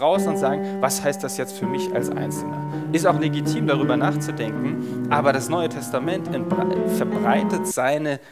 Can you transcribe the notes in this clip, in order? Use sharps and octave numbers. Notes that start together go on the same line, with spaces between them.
G3
F#3
D3
D3
D#3
D3
D#3
D3
B2
B2
B2
A#2
E3
F3
F#3
A3
G#3
F#3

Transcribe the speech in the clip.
raus und sagen, was heißt das jetzt für mich als Einzelner? Ist auch legitim, darüber nachzudenken, aber das Neue Testament verbreitet seine